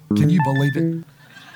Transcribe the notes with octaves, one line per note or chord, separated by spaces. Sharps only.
G#2
D3
A5
A6
E3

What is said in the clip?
Can you believe it?